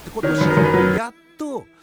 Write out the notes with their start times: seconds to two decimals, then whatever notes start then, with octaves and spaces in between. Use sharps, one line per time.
0.23 D#3 C#5
0.38 F#2 B4
0.50 A#4
0.57 F#2
0.63 B4
0.74 F#3